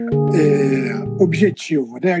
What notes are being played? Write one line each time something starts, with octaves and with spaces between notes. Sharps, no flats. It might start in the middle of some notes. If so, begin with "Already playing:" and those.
Already playing: A#3
D3 G#4
G4
G3 G4
D3
A#2
A#2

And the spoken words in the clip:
é, objetivo, né?